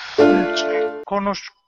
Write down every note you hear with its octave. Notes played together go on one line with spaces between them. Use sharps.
A3 D4 F4